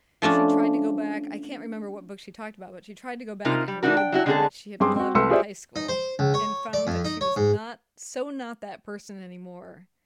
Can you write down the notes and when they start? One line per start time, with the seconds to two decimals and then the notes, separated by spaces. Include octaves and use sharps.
0.22 F3 A3 C#4 D4
3.45 C3 D#4 F4 A#4
3.68 G3
3.83 E3 D4 D#4 F#4 A#4
3.97 G5
4.12 F#3 E4 F#4
4.26 D3 G#3 C4 C#4 G#4 A4
4.80 G2 C4 G#4 C6 D6
4.96 C4 F#4
5.15 C2 A3 B4 C6 E6 C#7
5.30 F4 G4 G#4 C5 D5 E5
5.76 D#4
5.88 C5
6.19 C#2
6.34 C#5
6.73 D5
6.87 F2
7.05 D#4
7.21 C#5
7.36 G#2